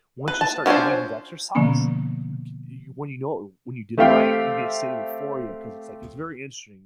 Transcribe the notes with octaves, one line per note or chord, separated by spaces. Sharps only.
B4
A5
F3 G3 C#4 D4 C5
B2 D3 F3 A#3 B3 C#4
A3 C4 G4 E5 F5 G5